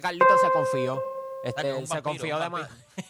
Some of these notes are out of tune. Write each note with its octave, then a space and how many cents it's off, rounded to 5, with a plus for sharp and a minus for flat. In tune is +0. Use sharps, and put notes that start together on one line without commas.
C5 -5
C5 +30